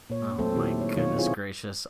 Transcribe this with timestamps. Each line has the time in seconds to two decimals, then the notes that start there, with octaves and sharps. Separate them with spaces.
0.10 A#2 C#5
0.38 F#3 A3 C4 A4 C5
0.55 A#2 D#3 E4 G4
0.81 C#5
0.96 B2 D#3 F#3 D#4 F4 C#5
1.18 B3 C4 E4 F4 G#4 C#5